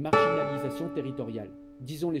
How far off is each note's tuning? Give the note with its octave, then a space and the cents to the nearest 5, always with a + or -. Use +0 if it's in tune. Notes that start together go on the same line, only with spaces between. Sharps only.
D4 -40 A4 +0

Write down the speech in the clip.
marginalisation territoriale. Disons les